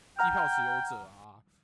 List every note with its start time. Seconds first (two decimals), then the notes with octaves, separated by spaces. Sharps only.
0.19 F#5 G5 A#5 F6